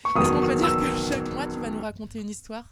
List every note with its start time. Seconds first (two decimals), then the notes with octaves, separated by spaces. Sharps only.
0.05 C#6
0.16 F#1 E2 D#3 F#3 D#6
0.64 E6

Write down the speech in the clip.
Est-ce qu'on peut dire que chaque mois, tu vas nous raconter une histoire?